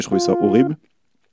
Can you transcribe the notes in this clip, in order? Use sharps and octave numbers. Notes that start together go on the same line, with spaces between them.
F4